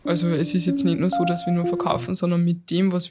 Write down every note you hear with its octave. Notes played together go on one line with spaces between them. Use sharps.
D4
C#4
F5
F4
B2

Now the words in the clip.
Also es ist jetzt nicht nur so, dass wir nur verkaufen, sondern mit dem, was